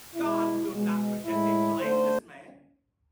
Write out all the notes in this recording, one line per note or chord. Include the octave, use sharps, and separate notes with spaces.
B2 G#3 E4
B2 G#3
A2 G#3 E4
D3 A3 C5